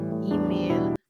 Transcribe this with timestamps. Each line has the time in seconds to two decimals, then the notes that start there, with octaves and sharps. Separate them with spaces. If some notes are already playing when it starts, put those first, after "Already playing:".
Already playing: A2 E3 G3
0.12 A2
0.31 E2 D4
0.51 G3
0.70 B2 E4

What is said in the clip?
email